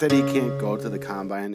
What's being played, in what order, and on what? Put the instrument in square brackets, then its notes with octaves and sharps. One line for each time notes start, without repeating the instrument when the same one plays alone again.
[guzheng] C#3